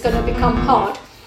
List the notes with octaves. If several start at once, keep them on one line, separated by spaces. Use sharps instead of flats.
E3
A#2 D#3
D#3
B3
E3
A#2 D#3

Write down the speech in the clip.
going to become hard.